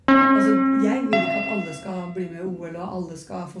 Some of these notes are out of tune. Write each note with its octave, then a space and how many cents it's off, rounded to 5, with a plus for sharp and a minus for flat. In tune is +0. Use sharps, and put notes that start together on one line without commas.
C4 +45
E5 +45